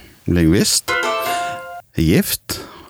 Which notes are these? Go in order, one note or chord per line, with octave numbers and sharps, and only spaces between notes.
F4 B4 E6
A4 C5 E5 D6
C5 F5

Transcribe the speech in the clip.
lingvist. Gift.